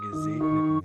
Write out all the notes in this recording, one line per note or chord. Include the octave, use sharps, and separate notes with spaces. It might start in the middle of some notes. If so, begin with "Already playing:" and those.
Already playing: D#6
D#3
D#3 C#6